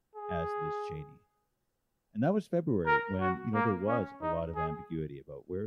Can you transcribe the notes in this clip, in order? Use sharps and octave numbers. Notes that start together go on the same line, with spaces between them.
G#4
A#4
F#4
A#3
C#4
D#4
G#4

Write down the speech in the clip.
as Liz Cheney. And that was February when, you know, there was a lot of ambiguity about where